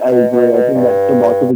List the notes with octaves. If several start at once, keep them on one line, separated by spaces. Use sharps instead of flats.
B2
B2
B2
G2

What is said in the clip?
I agree. I think that's the mark of a